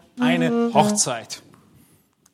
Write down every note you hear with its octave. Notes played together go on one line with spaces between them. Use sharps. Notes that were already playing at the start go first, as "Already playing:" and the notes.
B3
B3
A#3
G#3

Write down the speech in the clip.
eine Hochzeit.